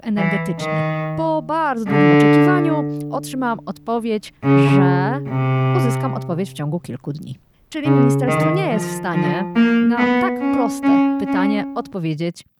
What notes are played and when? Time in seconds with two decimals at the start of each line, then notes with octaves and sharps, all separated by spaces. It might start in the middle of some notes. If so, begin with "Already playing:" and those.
0.17 E3
0.59 D#3
1.87 D3
4.44 C#3
5.28 C3
7.85 C#3
8.27 D#3
8.70 F3
9.13 F3
9.56 A#3
9.98 B3
10.41 C#4
10.83 C#4
11.26 C#4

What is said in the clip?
energetycznych. Po bardzo długim oczekiwaniu otrzymałam odpowiedź, że uzyskam odpowiedź w ciągu kilku dni. Czyli ministerstwo nie jest w stanie na tak proste pytanie odpowiedzieć